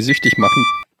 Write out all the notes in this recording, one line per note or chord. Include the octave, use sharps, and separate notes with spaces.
B6
B6
D6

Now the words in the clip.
süchtig machen.